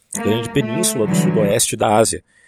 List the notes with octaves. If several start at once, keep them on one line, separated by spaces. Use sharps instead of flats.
A#3
A3
D3 E3 F#3 G3